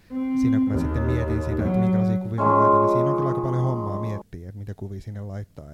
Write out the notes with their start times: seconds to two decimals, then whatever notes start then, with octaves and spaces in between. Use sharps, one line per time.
0.13 C4
0.71 D#2
1.62 F#3
2.38 D#3 F3 G#3 C#4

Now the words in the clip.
siinä kun mä sitten mietin sitä, että minkälaisia kuvia mä laitan, niin siinä on kyllä aika paljon hommaa miettiä, että mitä kuvia sinne laittaa.